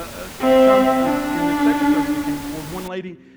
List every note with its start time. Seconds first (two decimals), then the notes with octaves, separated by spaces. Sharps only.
0.40 C4 E5
1.05 D4